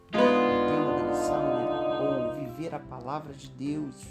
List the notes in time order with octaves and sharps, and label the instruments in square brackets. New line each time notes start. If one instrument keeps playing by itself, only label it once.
[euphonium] D3 [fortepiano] G#3 B3 [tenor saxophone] D#4 [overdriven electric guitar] F4